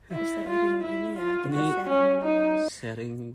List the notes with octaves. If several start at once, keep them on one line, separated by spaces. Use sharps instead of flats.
E4
F4
E4
F4
F#4
C#4
D#4